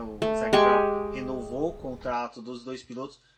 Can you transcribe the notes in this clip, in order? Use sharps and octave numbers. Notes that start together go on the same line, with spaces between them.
A3
G#3 G4 G#5 C#6